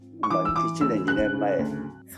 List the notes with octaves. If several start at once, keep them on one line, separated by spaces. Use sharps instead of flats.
C#6
E3 D6
E6
E3 D6
D2 E6
C#3 F#6
C#3
D2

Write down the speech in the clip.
まあ、1年2年前。